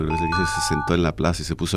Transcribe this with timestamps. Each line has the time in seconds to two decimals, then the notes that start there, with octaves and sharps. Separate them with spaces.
0.10 A5
0.32 D6 F#6
0.55 G#5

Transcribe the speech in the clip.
creo que es el que dice que se sentó en la plaza y se puso